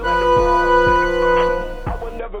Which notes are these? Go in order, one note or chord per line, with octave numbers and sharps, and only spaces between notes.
F3 B4 F#6